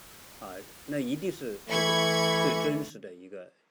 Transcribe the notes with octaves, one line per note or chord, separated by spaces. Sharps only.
E3 A3 B5 C#6 G#6